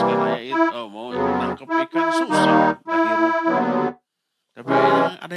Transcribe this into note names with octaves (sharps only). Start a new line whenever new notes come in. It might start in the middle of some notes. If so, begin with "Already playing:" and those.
Already playing: C3 E3 G3 A#3
E4
F2 C#3 F#3 B3
E4
E4
D#2 D#3 G3 A#3 D#4
E4
D#2 D3 F#3 B3
C3 E3 G#3 C#4